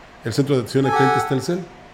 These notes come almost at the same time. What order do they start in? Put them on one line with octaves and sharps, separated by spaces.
G#5 A4 G4 F#5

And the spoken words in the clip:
el centro de atención al cliente, está el CEL.